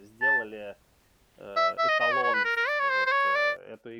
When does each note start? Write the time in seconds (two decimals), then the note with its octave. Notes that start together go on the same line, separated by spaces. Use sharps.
0.21 A5
1.56 E5
1.78 E5
1.89 D#5
2.00 D#5
2.12 C#5
2.23 C#5
2.34 B4
2.45 A#4
2.57 A#4
2.68 D5
2.79 C#5
2.90 C5
3.06 C5
3.12 C#5
3.35 D5